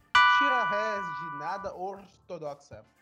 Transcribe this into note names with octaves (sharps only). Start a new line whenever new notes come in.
B5 D6 F#6